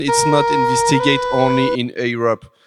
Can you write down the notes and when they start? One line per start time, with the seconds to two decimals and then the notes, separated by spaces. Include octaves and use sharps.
0.09 A#4
0.93 A#4
1.00 B4